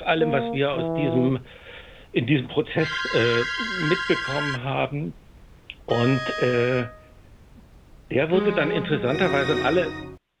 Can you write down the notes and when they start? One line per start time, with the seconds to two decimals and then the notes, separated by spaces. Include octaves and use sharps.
0.19 A#3
0.75 E3
2.75 C6 F6 G6 G#6 B6
5.90 D#5 G#6
8.32 F3 G#3
9.08 F2 C#3 D#4 F#4 D#6 A#6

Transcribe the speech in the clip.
allem, was wir aus diesem in diesem Prozess äh, mitbekommen haben. Und äh, der wurde dann interessanterweise an alle,